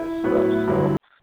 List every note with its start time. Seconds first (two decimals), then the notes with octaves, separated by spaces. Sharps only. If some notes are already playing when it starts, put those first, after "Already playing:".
Already playing: E4
0.23 A2 F#3 B3 F#4 B4
0.67 G2 D3 F#3 E4